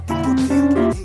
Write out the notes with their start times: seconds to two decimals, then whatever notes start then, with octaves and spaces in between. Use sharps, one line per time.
0.08 D2 A#2 E4 A#5 B5
0.26 C4
0.50 C#4 D4 C5 D5
0.75 A#3 E4 F4 G4